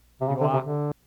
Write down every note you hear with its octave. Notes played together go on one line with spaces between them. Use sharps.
C3
C#3
D3
C3
D3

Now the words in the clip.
有啊。